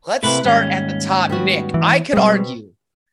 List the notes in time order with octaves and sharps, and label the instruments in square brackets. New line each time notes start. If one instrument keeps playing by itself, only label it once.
[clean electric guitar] C3 E4 B4 [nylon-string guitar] A3 A#3 C4
[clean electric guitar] D#2 G#2 C#4 [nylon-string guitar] G3
[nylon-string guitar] G3 B3 F#4
[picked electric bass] E3
[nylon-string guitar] B2 C4 [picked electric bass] G3 G#3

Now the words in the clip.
Let's start at the top, Nick. I could argue